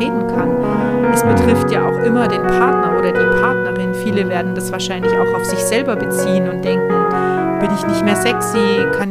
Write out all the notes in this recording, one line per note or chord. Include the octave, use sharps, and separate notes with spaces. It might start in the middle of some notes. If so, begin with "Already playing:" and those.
Already playing: A#2 F#3 A#3
C#3 E3 B3
G#3
A#3
B3
A#3
C#3 F#3 B3
G#4
A#4
B4
B2 F#3 G#4
F#4
G#4
A#4
A#2 F#3 B4
A#2 F#3
A#2 F#3 A#4
C#5
C#3 F#3 B4
C#5
A#4
C#3 F#3 G#4
F#4
E4
D#4
A#2 F#3 E4
F#4
G#4
A#4
C#3 E3 B4